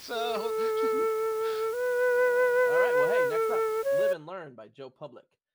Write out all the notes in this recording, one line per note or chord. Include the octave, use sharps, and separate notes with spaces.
A4
B4
A4
C#5